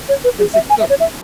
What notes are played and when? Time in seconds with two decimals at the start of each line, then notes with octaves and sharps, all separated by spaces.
0.09 C#5
0.24 B4
0.39 G#4
0.54 E5
0.70 G#5
0.80 E5
0.90 C#5
1.00 E5